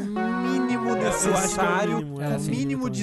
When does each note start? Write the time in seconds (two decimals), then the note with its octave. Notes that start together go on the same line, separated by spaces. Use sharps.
0.16 F#3 F#4
0.44 A#3
0.70 C3
0.88 C#5
0.98 D#3 C5
1.12 A#4
1.25 F3 G#4
1.52 G#3